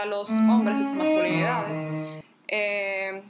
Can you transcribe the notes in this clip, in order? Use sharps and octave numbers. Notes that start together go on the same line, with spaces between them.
A3
C#4
D#4
E3
D#3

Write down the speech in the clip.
a los hombres, sus masculinidades, eh,